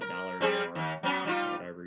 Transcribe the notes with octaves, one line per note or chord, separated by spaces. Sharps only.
A#4
G3 C4 G#4
D#2
F#3 B3 C#4
G3 D#4 F4